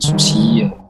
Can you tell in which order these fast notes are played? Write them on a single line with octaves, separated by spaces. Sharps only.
D3 D#3 G3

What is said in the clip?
soucis,